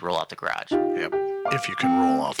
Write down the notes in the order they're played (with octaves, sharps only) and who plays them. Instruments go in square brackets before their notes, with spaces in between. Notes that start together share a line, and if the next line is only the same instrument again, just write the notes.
[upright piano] D#4 F4 G4
G4
F5 D6
[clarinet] C4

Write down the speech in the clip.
roll out the garage. Yep. If you can roll off.